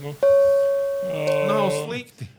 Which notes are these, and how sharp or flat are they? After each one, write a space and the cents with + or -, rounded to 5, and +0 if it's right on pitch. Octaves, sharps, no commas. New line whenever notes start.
C#5 +0
C#5 -20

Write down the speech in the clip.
Nu. Nav slikti.